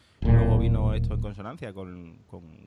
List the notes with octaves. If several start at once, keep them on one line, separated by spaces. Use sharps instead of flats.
D1 A#2